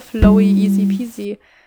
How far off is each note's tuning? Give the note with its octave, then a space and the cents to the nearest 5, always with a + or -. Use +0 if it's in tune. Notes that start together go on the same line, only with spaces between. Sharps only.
G3 +0 F4 -35